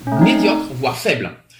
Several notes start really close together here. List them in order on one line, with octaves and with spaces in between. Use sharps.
C#4 A3 C4 D#4